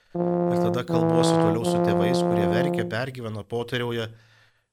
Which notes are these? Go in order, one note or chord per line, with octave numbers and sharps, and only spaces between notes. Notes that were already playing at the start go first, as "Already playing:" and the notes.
F3
E3
F3